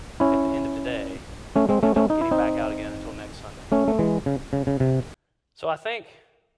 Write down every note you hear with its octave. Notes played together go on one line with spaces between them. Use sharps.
C#4 E4
A3 C#4
G#3 C4
A3 C#4
A3 C#4
D#4
E4
C4 D#4
A3 C#4
A3
E3 G#3
C#3
C#3
C#3
C3